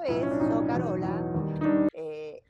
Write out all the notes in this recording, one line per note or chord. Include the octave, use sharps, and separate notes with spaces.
B1 A2 F3 E4
C#4
D4
B1 A2 F3 D#4
E2 B2 F#3
E2 B2 F#3
D#2 D#3 G3
D#4
D#3 G3 D4